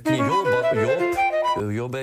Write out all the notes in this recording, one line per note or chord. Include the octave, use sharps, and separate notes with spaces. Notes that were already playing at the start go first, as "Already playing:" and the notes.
D#4
C#4
B5
B4
E5
A4
C5
F4
G5
D#5
B5